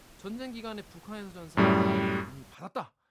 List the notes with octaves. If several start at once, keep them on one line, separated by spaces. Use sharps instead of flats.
F#2 A2 G3